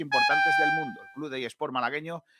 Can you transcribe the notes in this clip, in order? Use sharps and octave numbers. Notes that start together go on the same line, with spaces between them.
G#5
G5